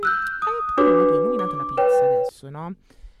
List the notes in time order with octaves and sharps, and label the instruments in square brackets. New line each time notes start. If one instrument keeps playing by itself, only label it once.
[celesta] E6 F#6 G6
D#6
D4 F#4 B4 C#5 D6
D6
B4 C#5 G5